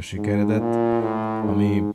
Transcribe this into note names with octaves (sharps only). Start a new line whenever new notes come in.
G#2
A#2
A2
G#2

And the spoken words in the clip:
sikeredett, ami